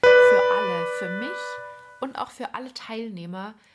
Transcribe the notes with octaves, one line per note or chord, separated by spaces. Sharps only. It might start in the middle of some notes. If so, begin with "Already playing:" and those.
B4 D5